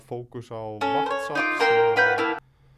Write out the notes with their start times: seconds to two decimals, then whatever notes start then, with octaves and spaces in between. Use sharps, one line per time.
0.81 C#4 A4
1.06 C5 C#5
1.35 D#4 F4 D6
1.60 A#3 A#4 G5 C6
1.96 F4 B4 F#5 G6
2.18 A#3 E4 A5 F6